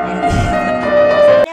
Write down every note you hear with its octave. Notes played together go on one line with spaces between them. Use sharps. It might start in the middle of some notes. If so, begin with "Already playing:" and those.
Already playing: B1 F5
F5
B2
D#5
B1 D5
D#5
D5
B2 C5